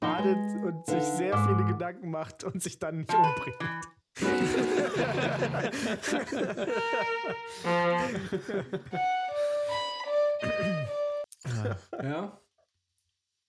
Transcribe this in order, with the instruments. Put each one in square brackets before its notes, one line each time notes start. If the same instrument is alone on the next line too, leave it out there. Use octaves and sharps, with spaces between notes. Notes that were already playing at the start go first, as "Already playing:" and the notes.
[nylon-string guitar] F3 D#4 [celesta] B5 A#6 G7
[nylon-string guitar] G#3 [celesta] B4 G#5
[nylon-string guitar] D3 [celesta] D#4 B4 F5
[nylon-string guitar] G#2 [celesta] D6
[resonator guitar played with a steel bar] F3
B4
E3
[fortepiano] F#3 B3 C#4 [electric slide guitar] D#4 F#4
[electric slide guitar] C#3 E3 A3
[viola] A#4
F3
[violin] F#5
D5
B5
D5
D#5
D5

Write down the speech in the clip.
badet und sich sehr viele Gedanken macht und sich dann nicht umbringt. Ja.